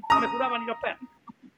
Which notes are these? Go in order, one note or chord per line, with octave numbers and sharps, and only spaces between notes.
A#5 D#6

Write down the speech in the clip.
no me juraban ni los perros.